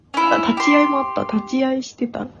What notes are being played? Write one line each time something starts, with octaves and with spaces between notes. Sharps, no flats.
C#4 E4
G4 C6